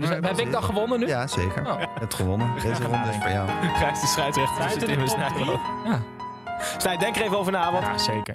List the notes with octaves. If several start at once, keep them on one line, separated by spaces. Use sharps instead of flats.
F#2 F3 G#3 A#4
B2 G#3 B4
D5
F5
G#2 F#3 A#5
G#5
F#5
F2 D#3 G#3 G#5
A#5
G#5
B5
B5
B5
A#5
F#2 D3 G#3
A#5
G#5
B5
A#5
A#5
B2 G#3 B5
B5
F5
D#5
F#2 D#3 F#3 F5
A#5
G#5
B5
G#5
B2 G#3 A#5
A#5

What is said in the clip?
Dus heb ik dan gewonnen nu? Ja, zeker. Oh. Het gewonnen. Deze ronde is nadenken. voor jou. Gijs de scheidsrechter tussen Buiten Tim de en top Snijboon. drie? Ja. Snij, denk er even over na, want Ja, zeker.